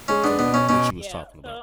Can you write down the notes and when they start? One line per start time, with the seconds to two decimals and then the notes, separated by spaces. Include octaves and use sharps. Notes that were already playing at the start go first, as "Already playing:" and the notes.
0.08 G#3 C#4
0.24 B3 D4
0.39 B2 B3
0.53 B2 C#4
0.69 B2 C#4